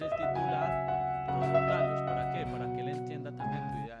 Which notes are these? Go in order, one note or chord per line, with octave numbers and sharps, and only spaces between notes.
D#5
E5
C#3 F#3 F#5
G#5
F#5
E5
F#5
C#3 F#3 F#5
E5
E5
D#5
E5
F#5
B2 F#3
C#3 G#3 G#5